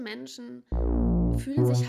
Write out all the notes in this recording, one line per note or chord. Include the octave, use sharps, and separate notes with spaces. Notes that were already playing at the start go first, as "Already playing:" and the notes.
A#1
B2